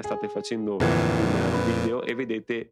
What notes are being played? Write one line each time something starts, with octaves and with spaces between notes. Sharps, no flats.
G#4
G1 F2 A#2 E3
B4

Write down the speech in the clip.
state facendo un video e vedete,